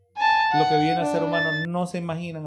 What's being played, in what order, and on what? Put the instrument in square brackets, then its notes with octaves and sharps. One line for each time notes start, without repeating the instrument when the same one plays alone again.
[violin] G#5 A5
F#5
D4
A6